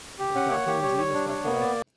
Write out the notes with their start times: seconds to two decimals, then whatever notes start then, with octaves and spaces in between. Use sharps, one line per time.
0.19 G4
0.35 C#4 F#5
0.50 A#3 C#5
0.66 A#3 G4
0.82 G3 C#5
0.97 C#5
1.14 D4
1.29 C#5
1.44 A#3 B3
1.60 D5